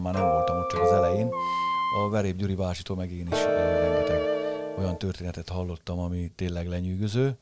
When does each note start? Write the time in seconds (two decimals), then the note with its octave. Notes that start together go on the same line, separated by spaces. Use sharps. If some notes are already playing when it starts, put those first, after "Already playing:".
0.13 A#3 C4 D6
0.73 F2 F3
1.35 C6
3.32 D#3 A3 A4 D5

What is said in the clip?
már nem voltam ott, csak az elején. A Verép Gyuri básitól meg én is eh, rengeteg olyan történetet hallottam, ami tényleg lenyűgöző,